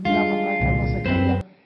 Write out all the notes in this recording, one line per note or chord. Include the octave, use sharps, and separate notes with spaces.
G3 G#3 D4 F4
C2 A#2 D3
F#2 C4 B4 C5